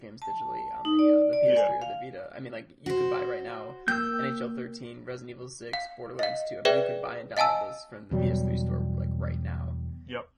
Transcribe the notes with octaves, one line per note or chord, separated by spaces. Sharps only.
A5
D#4
D5
D5
G#5
F5
F#4 C5
A#3 G5 E6 G6
F5
D#5 F5
G#4 B4 C5 D5 E5 G5
D#5 F5 G#5 A5 E6
E2 B2 F#3 G3